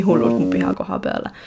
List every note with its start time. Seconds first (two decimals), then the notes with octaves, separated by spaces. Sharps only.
0.09 A#2
0.24 A#2
0.38 F#2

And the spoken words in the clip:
hullult mu piha koha peale.